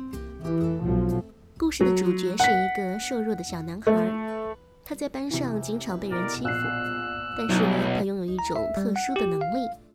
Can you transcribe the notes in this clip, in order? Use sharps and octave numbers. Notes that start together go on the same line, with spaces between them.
E3
B1 F3 F#3
F#3
F#5 B6
A3
C3 E3
B2 A#4 D5
A#1 E6 F#6 C7
B1 F#3 D#4 E4
A#5
E5
G3
F#5
G4
F5